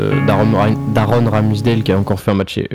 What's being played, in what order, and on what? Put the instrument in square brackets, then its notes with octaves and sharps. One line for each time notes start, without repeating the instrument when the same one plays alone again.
[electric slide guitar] E2 C#3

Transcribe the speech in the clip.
d'Aaron Ramsdale qui a encore fait un match